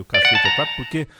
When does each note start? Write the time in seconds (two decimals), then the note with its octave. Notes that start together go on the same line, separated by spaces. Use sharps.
0.14 D5
0.25 F#5
0.35 A5
0.45 A#5